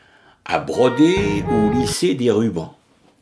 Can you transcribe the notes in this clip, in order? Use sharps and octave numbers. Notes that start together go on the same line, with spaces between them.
A#4
G#1 F2 D3
G#4